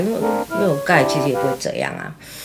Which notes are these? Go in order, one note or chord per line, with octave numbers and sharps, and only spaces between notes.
A#3 C4 D4 A#4
A2 E4 F6
C#5
D4 E4 G4 D5
G4 B4 F5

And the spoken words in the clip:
因为没有盖，其实也不会这样啊。